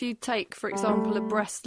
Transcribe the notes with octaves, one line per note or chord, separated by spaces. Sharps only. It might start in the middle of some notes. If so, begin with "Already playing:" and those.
G3
A3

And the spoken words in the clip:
you take, for example, a breast